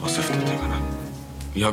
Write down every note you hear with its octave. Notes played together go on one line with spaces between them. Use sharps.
E3 B3 E4
D#3 D#4
C#3 G3 C#4
D#3 D#4
D#3
D#3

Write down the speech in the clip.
vad syftet är med den. Jag